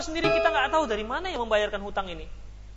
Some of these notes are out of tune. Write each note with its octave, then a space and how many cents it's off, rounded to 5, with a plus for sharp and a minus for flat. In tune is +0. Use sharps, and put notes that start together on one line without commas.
G#4 -15 E5 +0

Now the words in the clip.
sendiri kita nggak tahu dari mana yang membayarkan hutang ini.